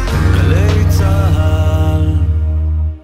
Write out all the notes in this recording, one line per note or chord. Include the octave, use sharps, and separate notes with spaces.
F#2 D#3